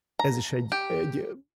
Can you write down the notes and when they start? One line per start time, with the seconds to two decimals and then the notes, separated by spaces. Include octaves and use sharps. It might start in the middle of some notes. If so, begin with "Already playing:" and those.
0.19 A#5
0.72 G4